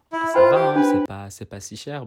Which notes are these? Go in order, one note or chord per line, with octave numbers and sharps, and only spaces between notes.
E4
F4 C5 G5 B5
G4
D4 B4